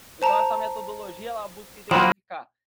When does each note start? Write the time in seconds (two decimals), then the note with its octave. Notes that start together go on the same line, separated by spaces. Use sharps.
0.22 C5 A5 A#5
1.91 F3 F#3 A#3 G5 B5 E7